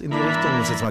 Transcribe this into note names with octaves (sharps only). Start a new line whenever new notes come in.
E3 A#3 D4 E4 B5